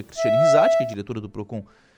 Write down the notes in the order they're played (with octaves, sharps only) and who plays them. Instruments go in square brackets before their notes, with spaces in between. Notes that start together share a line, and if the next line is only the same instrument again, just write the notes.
[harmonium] E5